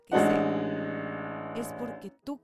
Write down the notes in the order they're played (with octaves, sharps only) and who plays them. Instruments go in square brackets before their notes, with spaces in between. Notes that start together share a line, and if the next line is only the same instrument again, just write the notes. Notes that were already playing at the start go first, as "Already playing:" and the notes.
[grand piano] A1 G#3 D4 D#4 F#5